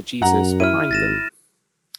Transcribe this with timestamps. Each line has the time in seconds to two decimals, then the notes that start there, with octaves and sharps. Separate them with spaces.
0.22 F#2 F#5 A#5
0.60 E4 F6 D#7
0.91 G#1 A6 A#6 E7